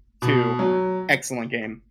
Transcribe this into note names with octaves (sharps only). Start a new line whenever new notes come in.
B2
F#3